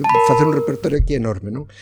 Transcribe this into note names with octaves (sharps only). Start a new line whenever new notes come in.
A5
B5
A#4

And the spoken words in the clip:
facer un repertorio aquí enorme, non?